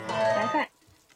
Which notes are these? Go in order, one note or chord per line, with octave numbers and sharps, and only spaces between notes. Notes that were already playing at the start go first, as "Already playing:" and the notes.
Already playing: A2
A3 A#4
C#5
D#4
D#5
F3 A5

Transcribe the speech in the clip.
飯白饭，